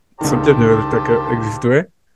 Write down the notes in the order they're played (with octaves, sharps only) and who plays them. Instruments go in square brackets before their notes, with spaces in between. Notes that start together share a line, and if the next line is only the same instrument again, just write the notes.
[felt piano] C#2 D3 D#3 [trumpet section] G4 C5 A5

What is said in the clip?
som tiež nevedel, že také existuje.